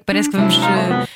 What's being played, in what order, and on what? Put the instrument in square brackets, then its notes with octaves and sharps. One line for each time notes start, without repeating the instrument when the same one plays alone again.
[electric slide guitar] D4
[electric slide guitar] C3 F#3 G#3 [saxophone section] D4 E4
[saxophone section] D#4 F4
F3 A3
F2 B3